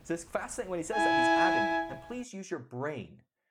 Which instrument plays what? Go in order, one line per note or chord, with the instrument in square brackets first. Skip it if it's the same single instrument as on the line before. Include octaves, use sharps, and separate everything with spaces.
[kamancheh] E4 G#5